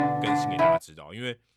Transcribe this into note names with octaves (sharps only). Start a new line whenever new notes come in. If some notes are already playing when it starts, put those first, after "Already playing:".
Already playing: B2 D3 D4
D3 D4
E3 E4